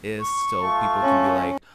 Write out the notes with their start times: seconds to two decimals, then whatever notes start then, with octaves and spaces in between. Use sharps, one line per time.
0.20 C#6
0.60 A3 F4 A5
1.02 C#4